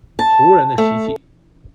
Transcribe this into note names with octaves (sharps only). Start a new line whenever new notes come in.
A5
A3